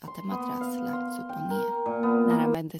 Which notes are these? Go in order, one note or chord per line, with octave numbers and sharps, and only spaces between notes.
C6
B3
F5
C6
G5
A#4
A#2
B3
A#3